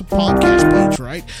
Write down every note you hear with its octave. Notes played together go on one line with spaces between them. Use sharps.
G3
C2
F4
D#3
G3